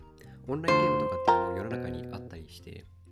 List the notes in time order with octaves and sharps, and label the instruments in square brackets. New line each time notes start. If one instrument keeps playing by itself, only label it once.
[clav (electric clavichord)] D2 F4 [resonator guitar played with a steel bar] C5
[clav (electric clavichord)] F4 A#4 [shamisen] G5 A#5
[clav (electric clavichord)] B2